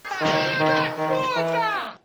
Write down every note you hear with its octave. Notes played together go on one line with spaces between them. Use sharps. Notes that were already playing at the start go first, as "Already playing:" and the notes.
D#3
D#3
D#3
E3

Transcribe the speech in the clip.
Puta!